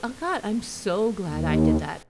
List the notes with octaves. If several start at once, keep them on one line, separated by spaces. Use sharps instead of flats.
D#2